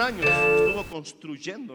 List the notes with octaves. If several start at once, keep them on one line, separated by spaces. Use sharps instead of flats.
D3 F3 E7